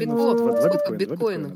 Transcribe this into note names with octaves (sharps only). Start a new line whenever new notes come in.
A#3
D5